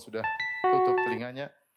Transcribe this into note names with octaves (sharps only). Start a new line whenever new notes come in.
A5
B6
F#4
A5